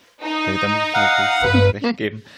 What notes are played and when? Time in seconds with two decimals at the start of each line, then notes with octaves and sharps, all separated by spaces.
0.21 D#4
0.94 F5 F#5
1.41 G1 B4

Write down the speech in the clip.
Da, da muss ich dir natürlich sofort recht geben,